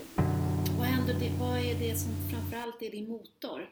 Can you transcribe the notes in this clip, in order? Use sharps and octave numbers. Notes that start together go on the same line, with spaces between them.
F#2 B2 D3 F#3